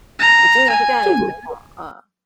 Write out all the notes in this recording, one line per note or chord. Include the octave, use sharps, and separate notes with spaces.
A#5
G#5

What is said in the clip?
今年是这样一个情况，嗯，